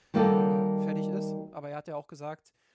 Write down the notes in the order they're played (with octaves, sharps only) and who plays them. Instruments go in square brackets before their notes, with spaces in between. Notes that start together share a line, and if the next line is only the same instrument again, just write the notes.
[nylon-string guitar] D#3 G3 A#3 F#4 G4 A4